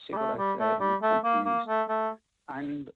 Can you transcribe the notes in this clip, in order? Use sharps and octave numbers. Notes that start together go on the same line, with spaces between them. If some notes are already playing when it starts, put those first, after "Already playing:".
G3
A3
G3
A3
G3
A3
A#3
A#3
A3
A3